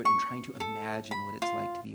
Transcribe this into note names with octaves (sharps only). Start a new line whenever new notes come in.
C#6
A4
B5
F4